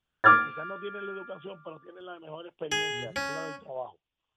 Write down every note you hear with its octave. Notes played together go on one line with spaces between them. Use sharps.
D6 F6 G#6 A6
G#4
C#4